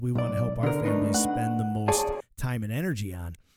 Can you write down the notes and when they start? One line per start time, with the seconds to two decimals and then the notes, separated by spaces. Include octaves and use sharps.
0.15 B1 D5
0.63 D3 A#4
0.84 A3 D4 D#4 B4
1.14 F#5
1.88 G#4 C#5 D5 G#5 A5